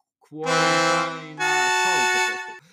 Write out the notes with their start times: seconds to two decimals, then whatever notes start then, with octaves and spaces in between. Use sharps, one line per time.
0.46 E3 C4
1.40 F#4 A5